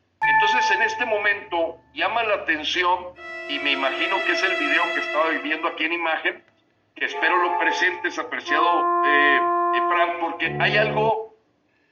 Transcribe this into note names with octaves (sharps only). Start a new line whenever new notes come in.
A5 A6 D7
F4 E5
G#4 F5 A5 D6
F4
D2